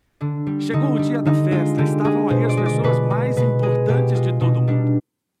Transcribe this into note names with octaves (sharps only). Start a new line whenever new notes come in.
D3 D4
G3
D3 D#4
G3
D3 D#4
G#3 F4
D3 G4
G#3 G#4
B2 C5
D5
G#3
D5
B2 B4
G#3
B2 B4
G#3 G#4
B2 G4
G#3 F4
B2 D#4
G3 D4